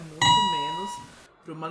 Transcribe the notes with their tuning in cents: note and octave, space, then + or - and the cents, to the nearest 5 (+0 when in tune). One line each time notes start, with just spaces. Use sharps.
B5 -40